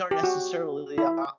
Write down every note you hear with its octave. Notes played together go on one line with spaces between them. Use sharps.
G4
F#4
E4